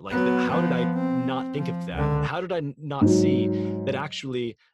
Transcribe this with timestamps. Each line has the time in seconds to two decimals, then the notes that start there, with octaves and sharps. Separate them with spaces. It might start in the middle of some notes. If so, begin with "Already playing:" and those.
0.10 F#3 B3
0.49 F3 B3
0.94 C4
1.55 F3
1.93 C#2 D3
3.01 G#2 F#3